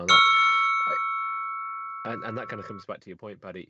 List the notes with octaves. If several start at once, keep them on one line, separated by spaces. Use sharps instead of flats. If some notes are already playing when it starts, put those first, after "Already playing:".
C#6 E6 F6 C#7